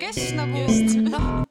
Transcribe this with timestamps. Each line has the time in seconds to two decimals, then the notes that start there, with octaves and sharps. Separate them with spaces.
0.17 B2
0.68 A3
1.18 E1